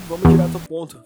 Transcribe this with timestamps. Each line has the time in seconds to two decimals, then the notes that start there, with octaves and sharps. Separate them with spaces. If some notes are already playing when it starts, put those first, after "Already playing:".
0.25 E2